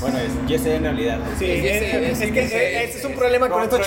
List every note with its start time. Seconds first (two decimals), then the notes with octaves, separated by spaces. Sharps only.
0.08 B3
0.16 C#2 C#3 A#3 C4
1.10 C#2 C#3
1.93 C4
2.05 D#2 C#3 A3 B3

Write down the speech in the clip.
Bueno, es Jesse en realidad. Sí, Es es, ese, es es que eh, ese es un es- problema con estos